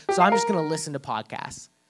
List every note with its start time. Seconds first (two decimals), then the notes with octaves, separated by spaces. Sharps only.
0.09 G4
0.20 F5
0.32 A#4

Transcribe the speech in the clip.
So I'm just going to listen to podcasts.